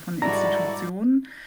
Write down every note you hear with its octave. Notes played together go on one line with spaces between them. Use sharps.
G#2 G3 D4 E4 F#4 A4 D5 A#5